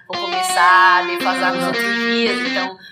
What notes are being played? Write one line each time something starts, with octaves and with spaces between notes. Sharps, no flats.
F4
F#4
F#4
F4
C4
A#3
B3
C4